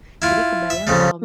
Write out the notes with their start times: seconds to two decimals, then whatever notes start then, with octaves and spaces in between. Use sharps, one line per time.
0.22 E4 F4
0.70 E5
0.87 F2 C#3 G3